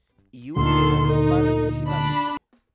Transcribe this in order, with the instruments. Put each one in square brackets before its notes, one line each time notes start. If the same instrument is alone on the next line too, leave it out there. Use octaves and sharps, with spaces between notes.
[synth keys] D2 A#2 D3 [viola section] D#3 A4 C6
[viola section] D#4
D4 B5